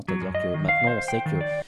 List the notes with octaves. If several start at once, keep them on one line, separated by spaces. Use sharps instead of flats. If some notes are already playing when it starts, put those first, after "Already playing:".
F#3
F#2
D#5
D#3
F5
C5
G5
D#3
D5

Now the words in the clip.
C'est-à-dire que maintenant on sait que